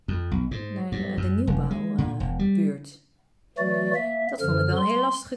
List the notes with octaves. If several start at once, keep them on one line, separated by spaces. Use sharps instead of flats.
F2
B1
G#2
G2
F#2
F1
G#3
A#2
E1
G3
E3 F#3 A3 F#4 D5
A#3 E5
F#2 D3 F3 F6
C6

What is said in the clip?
naar de nieuwbouwbuurt? dat vond ik wel een hele lastige